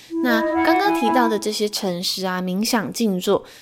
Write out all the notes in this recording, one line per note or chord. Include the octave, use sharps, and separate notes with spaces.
E4
E4 D#5
E4
F#5
E4
E4 G#5
E4